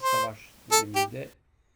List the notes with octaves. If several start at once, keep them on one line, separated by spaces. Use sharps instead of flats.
C5
A4
G4